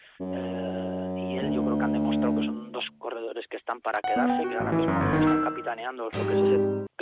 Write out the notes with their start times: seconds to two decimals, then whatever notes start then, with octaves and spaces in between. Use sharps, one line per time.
0.20 F#2
1.41 D2
4.04 F#5
4.16 B3
4.30 G5
4.44 F#4
4.60 A1
4.72 E3
4.88 F#2
5.01 G1
5.13 D#3
5.27 E6
6.13 F2 G#2 G3